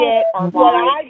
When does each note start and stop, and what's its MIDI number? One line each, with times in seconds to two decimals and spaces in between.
0.14 0.30 76
0.38 0.49 53
0.53 0.67 63
0.72 0.87 65